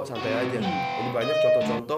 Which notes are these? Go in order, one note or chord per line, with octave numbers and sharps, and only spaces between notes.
C3 F#4
B3 G5
D#5
D3 A3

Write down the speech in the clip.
santai aja. Ini banyak contoh-contoh